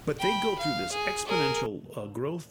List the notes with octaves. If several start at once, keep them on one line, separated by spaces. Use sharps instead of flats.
G5 B5
F5
G#4
G#4 A#4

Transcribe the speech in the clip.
But they go through this exponential uh, growth.